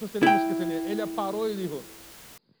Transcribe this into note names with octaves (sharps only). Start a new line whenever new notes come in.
E4 G5